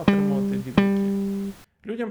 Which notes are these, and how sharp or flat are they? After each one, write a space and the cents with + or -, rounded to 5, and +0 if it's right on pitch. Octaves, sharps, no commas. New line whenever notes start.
G3 +25
G3 +15